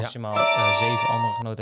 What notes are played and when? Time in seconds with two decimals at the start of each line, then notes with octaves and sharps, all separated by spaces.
0.36 D5 E5 A5 A#5 D6